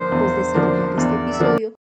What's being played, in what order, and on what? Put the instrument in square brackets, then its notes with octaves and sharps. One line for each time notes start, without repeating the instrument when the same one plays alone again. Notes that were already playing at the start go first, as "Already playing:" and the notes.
Already playing: [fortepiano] D3 F3 A#3 D4 [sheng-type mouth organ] C5
[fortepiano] E2
D3 F3 A#3 D4
[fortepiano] E2 [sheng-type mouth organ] D5
[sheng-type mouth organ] E5
[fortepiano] D3 F3 A#3 D4 [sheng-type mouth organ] D5